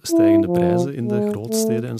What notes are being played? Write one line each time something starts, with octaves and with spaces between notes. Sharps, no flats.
E4
F3
G#3
A3